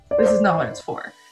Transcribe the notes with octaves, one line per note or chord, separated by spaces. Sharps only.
D5
C5
D5